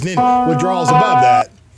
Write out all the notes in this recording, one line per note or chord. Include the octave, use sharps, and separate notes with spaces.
B3
B3